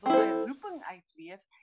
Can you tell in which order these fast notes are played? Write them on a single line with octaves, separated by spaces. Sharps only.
C4 E4 C5 A4